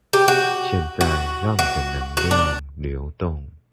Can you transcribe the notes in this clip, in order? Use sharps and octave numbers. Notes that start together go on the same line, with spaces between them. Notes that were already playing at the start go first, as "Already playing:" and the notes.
G4
F#4
F#4
F#4
F#4
D4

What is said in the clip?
现在让你的能量流动，